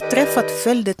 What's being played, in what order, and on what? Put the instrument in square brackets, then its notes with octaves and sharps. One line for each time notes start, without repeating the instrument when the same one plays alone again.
[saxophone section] D#3 G4 A4 B4 D5 D#5